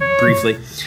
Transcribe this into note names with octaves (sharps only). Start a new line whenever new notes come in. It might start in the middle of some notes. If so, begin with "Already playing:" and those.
Already playing: C#5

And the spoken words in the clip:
briefly.